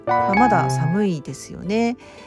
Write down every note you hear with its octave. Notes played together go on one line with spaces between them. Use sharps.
A#2 D5 F#5 B5
C2 G#5 C#7
C3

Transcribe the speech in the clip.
まあ、まだ寒いですよね。